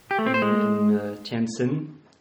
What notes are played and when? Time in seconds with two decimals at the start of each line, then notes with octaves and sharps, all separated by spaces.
0.11 G4
0.19 A3
0.26 C4
0.34 C5
0.42 G#3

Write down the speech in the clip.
in, in äh, Tianjin?